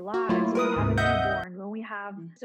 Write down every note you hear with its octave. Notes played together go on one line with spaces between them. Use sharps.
F#4
F#3 A3 A#3 E4 F4
A#4 B4 D#6
D2 G#2 C3
D#5 E5 F#5 D#6 G6